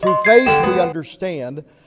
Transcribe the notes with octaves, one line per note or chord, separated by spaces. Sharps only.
D#5 C6
G#6 C7
D3 G4 E7
B3